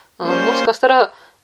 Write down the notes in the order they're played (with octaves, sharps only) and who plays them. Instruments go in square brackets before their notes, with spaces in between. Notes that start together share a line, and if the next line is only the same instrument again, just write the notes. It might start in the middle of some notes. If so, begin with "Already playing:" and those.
[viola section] G3 A#3 C#4 F4 C5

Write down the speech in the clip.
もしかしたら